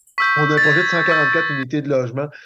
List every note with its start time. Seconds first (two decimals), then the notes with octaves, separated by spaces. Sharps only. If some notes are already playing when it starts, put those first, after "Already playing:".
0.18 C#6 E6 G6 B6
0.57 A6
0.63 G#6
1.09 C#6 E6 G6